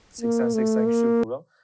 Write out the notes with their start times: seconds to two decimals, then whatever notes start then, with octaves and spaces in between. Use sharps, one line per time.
0.21 A#3
0.54 A3
0.87 A#3